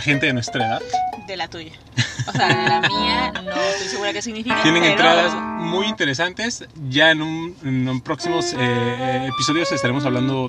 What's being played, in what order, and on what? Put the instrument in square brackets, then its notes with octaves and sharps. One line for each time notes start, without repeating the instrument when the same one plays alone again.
[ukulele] D#5
F5
G5
B4
F#5
G#5
[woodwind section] A3 F#4 G#5
C#2 F3 G#3 A#3 D4 B5
D5
[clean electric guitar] A3 D#4 G4
[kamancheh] F4
B3
C4
D6
C#5
D4